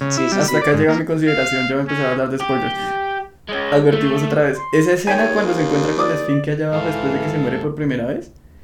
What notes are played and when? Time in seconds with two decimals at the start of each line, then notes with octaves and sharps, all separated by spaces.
0.01 C#3
0.17 E4
0.32 G3
0.48 B5
0.62 D5
0.73 G#2
0.88 A#3
1.27 F5
1.88 C#4
2.41 G4
3.49 G#3 C#4
3.92 A3
4.56 C6
5.07 D#2 C#5 G5 G#5
5.45 F5
5.99 D5 D6 D#6
6.72 G#2 E3 A4 F5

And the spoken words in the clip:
Sí, sí, Hasta sí. acá llega mi consideración. Ya voy a empezar a hablar de spoilers. Advertimos otra vez. Esa escena cuando se encuentra con la esfinge allá abajo después de que se muere por primera vez.